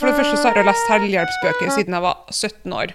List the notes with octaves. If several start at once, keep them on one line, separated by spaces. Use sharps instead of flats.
D4
A#4
F#5
B4
C#4